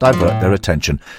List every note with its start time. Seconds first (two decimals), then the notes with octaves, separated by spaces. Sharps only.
0.05 F2
0.13 F3
0.20 F#2
0.28 A2